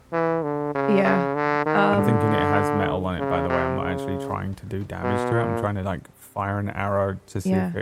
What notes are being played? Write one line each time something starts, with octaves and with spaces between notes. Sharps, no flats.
E3
D3
C#3
C#3
D3
D#3
D3
C#3
C3
C#3
B2
A#2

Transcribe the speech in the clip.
Yeah. I'm Um, thinking it has metal on it. By the way, I'm not actually trying to do damage to it. I'm trying to like fire an arrow to see if Yeah.